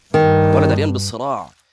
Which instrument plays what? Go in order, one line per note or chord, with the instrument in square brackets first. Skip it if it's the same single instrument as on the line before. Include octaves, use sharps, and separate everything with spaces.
[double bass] G2 [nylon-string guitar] D#3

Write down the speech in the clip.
ولا دريان بالصراع